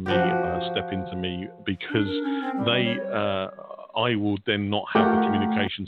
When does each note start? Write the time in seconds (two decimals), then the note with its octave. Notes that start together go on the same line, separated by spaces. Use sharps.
0.06 F3 F#4 G4
1.90 D4
2.07 A#4
2.23 C#4
2.41 C4
2.57 G3
2.85 C#5
4.95 A3 F4 G4 A#4 F#5 G5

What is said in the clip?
me, uh, step into me, because they uh, I will then not have the communication